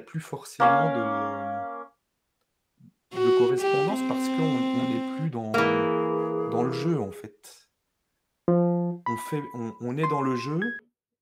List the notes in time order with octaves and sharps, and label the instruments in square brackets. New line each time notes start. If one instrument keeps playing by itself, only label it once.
[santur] A#3 C#4 F5
[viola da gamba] F#4
G4
C4
[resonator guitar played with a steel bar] E3 A#3 [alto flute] G#4
[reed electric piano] F3
B5
C6
G#6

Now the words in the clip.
plus forcément de, de correspondance parce qu'on n'est plus dans, dans le jeu, en fait. On, fait on, est dans le jeu,